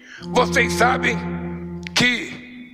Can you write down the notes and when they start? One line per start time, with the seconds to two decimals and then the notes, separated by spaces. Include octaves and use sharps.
0.19 E2 F3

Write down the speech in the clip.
vocês sabem que